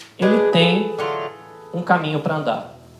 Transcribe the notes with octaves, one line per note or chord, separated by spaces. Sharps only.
G#3 D4 G#4 B4
G#4
A4
D3 F#3 A3 F4